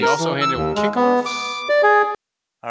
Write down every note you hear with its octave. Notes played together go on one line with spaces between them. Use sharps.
A#4
E3
E6
D#2
G#3
B3
D6
D5
G#4